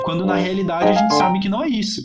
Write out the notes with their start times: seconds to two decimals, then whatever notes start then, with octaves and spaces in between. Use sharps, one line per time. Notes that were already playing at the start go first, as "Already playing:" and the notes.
Already playing: C5
0.24 G2
0.81 G#2 D#5 G5
0.96 F5 G#5
1.10 D3 G#5 C6
1.20 G5 A#5